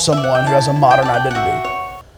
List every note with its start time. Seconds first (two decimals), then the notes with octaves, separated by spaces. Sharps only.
0.12 D5 E5
0.23 F#5
0.35 G5
0.46 E4 A5
0.76 E4
0.91 G5
1.02 D5 A5
1.14 G5
1.31 F#5
1.35 F#4 E5
1.64 C#5